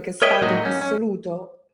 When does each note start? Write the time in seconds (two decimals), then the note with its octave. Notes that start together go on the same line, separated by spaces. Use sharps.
0.22 A#4 C#5 D#5 E5 G5
0.42 A2 F#3 G#3 A#3 D#4 F#4
0.65 C#4
0.81 C#4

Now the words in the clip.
che è stato in assoluto